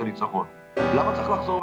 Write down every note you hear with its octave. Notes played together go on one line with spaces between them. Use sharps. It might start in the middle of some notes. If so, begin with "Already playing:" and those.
Already playing: E3 G3 B3 E4
E2 B2 G3 C#4 G4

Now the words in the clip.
הניצחון. למה צריך לחזור